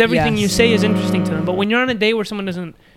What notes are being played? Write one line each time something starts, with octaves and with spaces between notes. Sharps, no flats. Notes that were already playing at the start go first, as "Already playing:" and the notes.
G#2 F#3